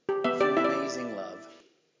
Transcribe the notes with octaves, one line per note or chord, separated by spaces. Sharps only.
G4
B3 E5
G4 D5
E4 E5
D5